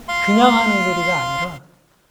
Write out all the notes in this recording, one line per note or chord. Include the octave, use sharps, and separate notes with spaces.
F5 C6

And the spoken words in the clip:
그냥 하는 소리가 아니라